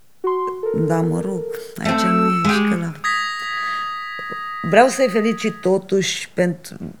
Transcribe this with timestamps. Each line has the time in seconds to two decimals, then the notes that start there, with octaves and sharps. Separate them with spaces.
0.24 F#4 C6
0.63 A4 A#4
1.85 A3 C4 E6 C#7
2.45 G#3 G4
3.04 D#6 G#6 A#6 B6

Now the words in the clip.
da, mă rog, aici nu e și că la... Vreau să-i felicit totuși pentru,